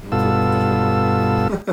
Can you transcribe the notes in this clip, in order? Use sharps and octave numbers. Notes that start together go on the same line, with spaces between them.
G2 B2 F4 A4 E6